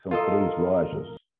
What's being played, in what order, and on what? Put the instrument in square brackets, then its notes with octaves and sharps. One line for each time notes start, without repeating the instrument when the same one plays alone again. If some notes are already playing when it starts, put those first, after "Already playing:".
[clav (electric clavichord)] F4 A4 D#5 [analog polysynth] A#4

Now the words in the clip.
são três lojas